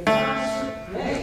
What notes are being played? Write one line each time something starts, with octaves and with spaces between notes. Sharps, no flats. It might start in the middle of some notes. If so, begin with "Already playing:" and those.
A3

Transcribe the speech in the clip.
é fácil, né?